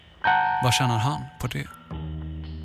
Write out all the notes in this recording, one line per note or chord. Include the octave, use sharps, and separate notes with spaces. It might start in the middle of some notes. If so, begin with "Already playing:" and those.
F#5 A5 A#5 G6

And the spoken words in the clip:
Vad tjänar han på det?